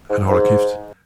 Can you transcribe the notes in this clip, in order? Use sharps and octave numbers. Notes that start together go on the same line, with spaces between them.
G#2
G#2